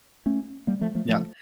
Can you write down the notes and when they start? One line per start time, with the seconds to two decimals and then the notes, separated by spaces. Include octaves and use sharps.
0.26 A3 C#4
0.67 G3 A#3
0.81 F3 A3
0.95 F3 A3
1.09 F3 A3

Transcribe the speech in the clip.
Yeah.